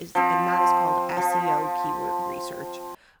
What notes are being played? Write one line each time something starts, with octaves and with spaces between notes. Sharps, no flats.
F3 C4
F3